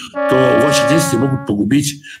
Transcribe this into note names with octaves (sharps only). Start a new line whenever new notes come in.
C#4 D5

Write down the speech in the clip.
то ваши действия могут погубить